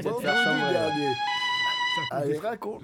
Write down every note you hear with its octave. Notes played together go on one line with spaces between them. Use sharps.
F#5
G#5
B5